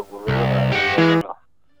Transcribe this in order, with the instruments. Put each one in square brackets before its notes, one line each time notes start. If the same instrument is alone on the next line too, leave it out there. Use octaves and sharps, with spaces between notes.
[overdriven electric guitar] C2
G4 F#5
[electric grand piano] E3 [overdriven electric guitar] G#3